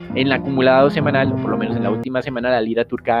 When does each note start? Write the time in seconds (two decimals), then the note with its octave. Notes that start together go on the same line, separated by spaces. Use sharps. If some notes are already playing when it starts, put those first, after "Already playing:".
Already playing: F3
0.10 G2
0.33 F3
0.56 F3
0.79 G#3
1.01 C3
1.25 C3
1.47 A#3
1.70 A#2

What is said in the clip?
En el acumulado semanal, o por lo menos en la última semana, la lira turca